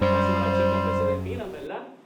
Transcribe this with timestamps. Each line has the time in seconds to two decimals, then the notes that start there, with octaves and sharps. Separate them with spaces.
0.01 F#2 G3 C5